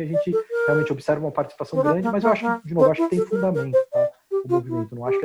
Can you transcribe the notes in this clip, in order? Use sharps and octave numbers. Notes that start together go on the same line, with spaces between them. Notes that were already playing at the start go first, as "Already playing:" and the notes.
D5
A4
A#4
C4
D4
A#3
A#3
A#3
C4
E4
A4
A4
A#4
A#4
C5
D5
G4
F4
E4
G4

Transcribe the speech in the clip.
a gente realmente observa uma participação grande, mas eu acho que, de novo, acho que tem fundamento, tá? O movimento, não acho que